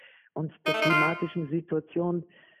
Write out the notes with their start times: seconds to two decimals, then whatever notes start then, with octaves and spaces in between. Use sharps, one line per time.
0.66 D#4
0.74 A3
0.82 D#4
0.90 F4